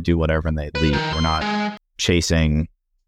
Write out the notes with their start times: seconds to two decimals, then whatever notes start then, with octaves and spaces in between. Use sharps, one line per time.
0.75 B4
0.93 D#3
1.13 C6
1.41 G#3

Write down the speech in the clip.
do whatever and they leave. We're not chasing